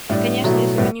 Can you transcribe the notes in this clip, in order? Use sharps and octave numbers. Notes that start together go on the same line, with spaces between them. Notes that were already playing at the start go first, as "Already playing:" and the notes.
A2 G3 D4
B2 F#3 A3 E4
A2 G3 B3